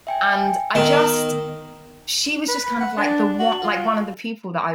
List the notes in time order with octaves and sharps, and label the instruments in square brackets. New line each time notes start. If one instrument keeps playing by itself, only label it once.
[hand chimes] E5 G5 G#5
[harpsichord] D#3 [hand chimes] B3 A#4 A#5
[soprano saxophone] B4
F#5
D4
F#4
F4